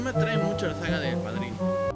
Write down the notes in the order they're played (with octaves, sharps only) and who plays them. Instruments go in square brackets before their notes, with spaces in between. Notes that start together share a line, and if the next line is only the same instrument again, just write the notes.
[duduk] D#3 [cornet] E5
[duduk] D#3
E3
F3
E3
F3
G3
[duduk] F#3 [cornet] C#5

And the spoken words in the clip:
me atrae mucho la saga del padrino.